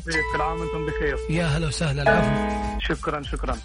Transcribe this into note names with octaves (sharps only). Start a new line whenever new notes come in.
A4 B5
G#3 B3 D#4 A4 D#5 E5 G#5 F#6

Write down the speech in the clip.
طيب كل عام وأنتم بخير. يا هلا وسهلا. العفو. شكرا شكرا.